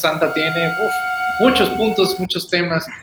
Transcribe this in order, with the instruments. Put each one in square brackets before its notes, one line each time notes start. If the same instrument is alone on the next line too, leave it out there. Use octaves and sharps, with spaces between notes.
[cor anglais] F5 [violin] F#5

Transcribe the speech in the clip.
Santa tiene muchos puntos, muchos temas